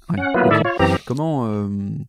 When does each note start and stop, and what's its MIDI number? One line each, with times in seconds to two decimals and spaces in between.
0.18 0.34 61
0.18 0.34 78
0.34 0.50 54
0.34 0.50 58
0.34 0.50 59
0.34 0.50 64
0.34 0.50 65
0.34 0.50 71
0.51 0.62 45
0.51 0.62 51
0.51 0.62 64
0.51 0.62 69
0.51 0.62 74
0.51 0.62 76
0.65 0.77 65
0.65 0.77 73
0.79 0.97 42
0.79 0.97 52
0.79 0.97 60
0.79 0.97 67
0.79 0.97 82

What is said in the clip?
Ouais, ok. Comment, euh,